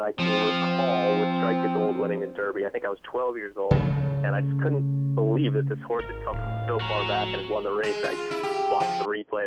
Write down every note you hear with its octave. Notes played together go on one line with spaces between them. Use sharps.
F3 C4
C#3 A3
G#1 A#4
D#1 A2 F5
C#4 F#4 A#5
G#3
F4
E4
G4
F3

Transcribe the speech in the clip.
I can recall, was Strike the Gold winning the Derby. I think I was 12 years old, and I just couldn't believe that this horse had come from so far back and had won the race. I watched the replay